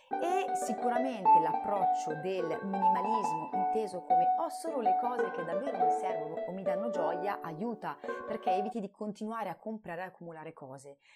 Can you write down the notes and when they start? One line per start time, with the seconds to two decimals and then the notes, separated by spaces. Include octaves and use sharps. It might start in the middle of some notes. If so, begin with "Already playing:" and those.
0.11 D4 G4 B4 G5
0.30 F#5
0.48 F#5
0.62 D5
0.68 E5
0.78 G5
0.82 F#5
0.96 E5
1.25 D4 A4 A5
1.54 G5
1.76 E5
1.82 F#5
2.10 C5
2.38 F#4 B4
2.42 A4
2.53 C5
2.73 G5
2.82 A5
2.96 B5
3.04 A5
3.14 B5
3.24 A5
3.52 D4 A4 F#5
4.10 F#5
4.67 A4 E5
4.70 D4
4.85 F#5
5.04 G5
5.19 B4
5.23 C5
5.38 C5
5.52 D5
5.67 E5
5.74 G5
5.80 E4 A4 F#5
6.09 E5
6.37 E5
6.66 D5
6.94 D4 F#4 A4
8.04 D5
8.08 F#4 B4 C5
8.28 D5
8.47 F#5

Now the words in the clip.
e sicuramente l'approccio del minimalismo inteso come ho solo le cose che davvero mi servono o mi danno gioia aiuta perché eviti di di continuare a comprare e accumulare cose.